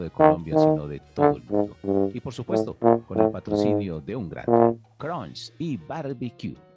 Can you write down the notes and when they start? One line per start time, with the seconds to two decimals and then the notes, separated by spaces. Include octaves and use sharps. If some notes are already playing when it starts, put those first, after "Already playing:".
0.20 D#3
0.53 D#3
1.19 D3
1.51 G#2
1.84 G2
2.50 A2
2.83 A#2
3.16 A2
3.49 G#2
4.48 A#2